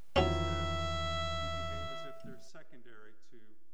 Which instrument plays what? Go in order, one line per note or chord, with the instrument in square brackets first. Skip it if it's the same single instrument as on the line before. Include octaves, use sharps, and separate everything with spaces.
[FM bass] E2 [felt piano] D#3 F3 E4 [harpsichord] F#3 C#4 [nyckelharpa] E5